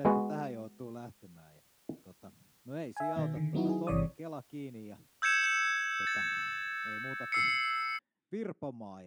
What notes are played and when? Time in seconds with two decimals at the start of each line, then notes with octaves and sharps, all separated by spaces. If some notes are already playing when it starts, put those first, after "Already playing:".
0.05 G#3 B3 F#4
2.97 E5 G#5
3.16 B2 D#3 B3
3.35 D3 D#3
3.54 F#3 B3 D#4 E4 F#4
3.69 G#4
3.87 G1 C3 E3 C#5 D5 D#6
5.22 E6 G6 G#6 C#7 E7
5.44 G6 C#7
6.07 A6
7.32 E6 C7 C#7